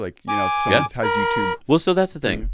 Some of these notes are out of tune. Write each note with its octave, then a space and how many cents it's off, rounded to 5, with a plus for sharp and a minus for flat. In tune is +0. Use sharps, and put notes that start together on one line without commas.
G#5 +0 D6 +0
A#4 +5 B5 -30